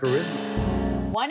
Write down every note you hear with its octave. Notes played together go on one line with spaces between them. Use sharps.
G#3 C#4 A4
B1 F#2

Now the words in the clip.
arrhythmia. One